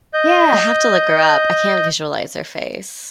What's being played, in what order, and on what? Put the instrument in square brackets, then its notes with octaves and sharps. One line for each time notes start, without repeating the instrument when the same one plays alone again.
[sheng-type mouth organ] D#5 G6